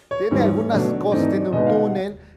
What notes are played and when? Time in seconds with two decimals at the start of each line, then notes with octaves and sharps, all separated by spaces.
0.11 C#5
0.31 G#2 E3 G3
0.71 B2 F#3 A3 D4
1.12 G#2 E3 A3 C4 D#4 D5
1.32 D5
1.53 B2 G#3 B3 D#4 D#5
1.67 F5
1.73 F#5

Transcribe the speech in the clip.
tiene algunas cosas, tiene un túnel,